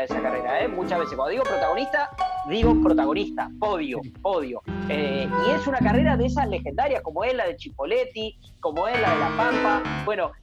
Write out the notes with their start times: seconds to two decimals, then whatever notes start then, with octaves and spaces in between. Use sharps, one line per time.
0.09 A3 A#3 C4 D#4 C#5 E5
0.26 D#5 F#5 C#6
0.48 G#4 D5 E5
0.60 C4 D#4
0.81 G2 E3 C4
0.96 C6 D6 E6
1.45 C#5 G5
2.18 F#5 C#6
2.62 B3 D#4
4.68 F2 G3
5.31 B4
5.81 D2 G3 B3
8.77 E5
8.94 G#1 F#5 C#7
9.06 A2 D#3 D6
9.39 D#4 B4 E5
9.51 C4 D#4 A4 B4
9.85 D2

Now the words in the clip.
de esa carrera. ¿eh? Muchas veces, cuando digo protagonista, digo protagonista, podio, podio. Eh, y es una carrera de esas legendarias, como es la de Chipoletti, como es la de La Pampa, bueno,